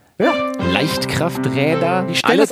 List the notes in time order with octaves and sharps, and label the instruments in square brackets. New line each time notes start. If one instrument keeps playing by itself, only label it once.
[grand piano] C4 [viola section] D5
[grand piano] G3 [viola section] C5
[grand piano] C3
C3
[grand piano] C4 [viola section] A4